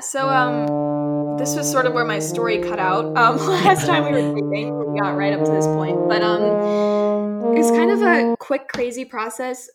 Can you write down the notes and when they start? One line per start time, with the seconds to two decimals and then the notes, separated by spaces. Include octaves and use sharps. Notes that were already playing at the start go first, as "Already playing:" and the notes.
0.21 D3
1.25 D3
1.75 D#3
2.28 F3
2.79 D#3
3.81 D3
4.34 D3
4.85 D3
5.36 D#3
5.87 F3
6.38 G#3
7.42 A#3
7.93 A#3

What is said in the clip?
So um, this was sort of where my story cut out. Um, last time we were taping, we got right up to this point, but um. It was kind of a quick, crazy process.